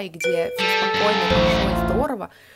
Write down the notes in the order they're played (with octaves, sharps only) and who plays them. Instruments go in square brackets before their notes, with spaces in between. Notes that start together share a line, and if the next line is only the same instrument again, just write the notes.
[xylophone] B4 D7
[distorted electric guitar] G3 [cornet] A4
[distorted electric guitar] F#2 C#3
[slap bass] A1 D2 [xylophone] C5
[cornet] F4